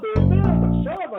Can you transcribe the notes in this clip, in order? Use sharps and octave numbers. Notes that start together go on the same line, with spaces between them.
F#1
A#1